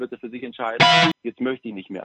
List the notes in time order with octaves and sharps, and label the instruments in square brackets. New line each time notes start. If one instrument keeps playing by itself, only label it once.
[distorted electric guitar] E3 B5 [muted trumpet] F5